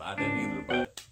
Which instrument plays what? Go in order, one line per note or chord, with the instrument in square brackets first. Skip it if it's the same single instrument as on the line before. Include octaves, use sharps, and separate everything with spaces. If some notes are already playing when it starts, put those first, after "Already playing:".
[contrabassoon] C#2 [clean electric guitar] D4
[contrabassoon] G#1
[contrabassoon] B2 [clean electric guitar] F#5 G5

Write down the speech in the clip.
I didn't either, but